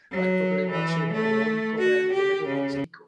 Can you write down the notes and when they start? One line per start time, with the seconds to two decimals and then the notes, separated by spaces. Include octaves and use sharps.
0.12 F#3
0.71 E3
1.13 A3
1.79 F#4
2.13 G4
2.45 C#3